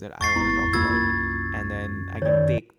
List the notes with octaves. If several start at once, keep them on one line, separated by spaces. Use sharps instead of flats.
E2 C#6 A6 C7
G#1 B3 E4
C2 F#2 A#3 F4 E6 G#6 A6
D#3 C#5 D5